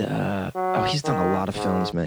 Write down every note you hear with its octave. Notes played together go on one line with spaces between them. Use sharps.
F#3
D#3
G#2